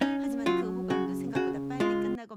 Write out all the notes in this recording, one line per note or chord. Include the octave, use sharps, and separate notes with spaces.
C#4 D#4
F#3 F4
C#3 F#4
C#3 F#4
G#3 F4